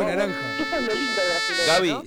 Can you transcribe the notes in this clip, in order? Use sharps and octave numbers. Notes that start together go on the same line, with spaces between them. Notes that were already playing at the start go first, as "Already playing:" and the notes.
Already playing: C#4
A4
A4
F#4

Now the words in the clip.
de naranja. Que eso es lo lindo del brasileño, Gaby, ¿no?